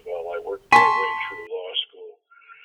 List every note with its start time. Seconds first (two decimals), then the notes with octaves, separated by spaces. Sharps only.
0.72 G#5 A5 C6 C#6 B6